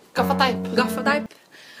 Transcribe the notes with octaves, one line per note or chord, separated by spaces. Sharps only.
F#2
F#2
A3
A3